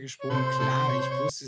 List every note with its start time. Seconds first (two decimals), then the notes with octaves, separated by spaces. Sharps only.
0.21 C#5
0.30 C3 A4 C5
0.59 C3 A4 C5
0.88 C3 C#5
0.99 C5
1.11 C#5